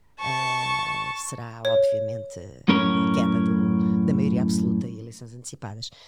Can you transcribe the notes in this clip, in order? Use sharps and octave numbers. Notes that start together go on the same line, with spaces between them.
A5 C#6
C#5
F#2 A2 C#4 A#4 C#5